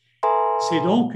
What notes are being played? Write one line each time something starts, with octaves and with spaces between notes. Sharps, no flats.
A4 B4 E5 G#5 A#5 C6